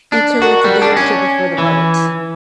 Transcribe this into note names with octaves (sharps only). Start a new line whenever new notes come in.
D4
F#4
G3
D4
C#4
E3